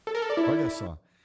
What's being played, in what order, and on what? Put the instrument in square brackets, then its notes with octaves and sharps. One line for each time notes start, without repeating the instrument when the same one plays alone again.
[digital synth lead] A4
A#4
A4
D5
E4